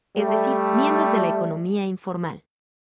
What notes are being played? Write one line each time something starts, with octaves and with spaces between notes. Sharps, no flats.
G3 A3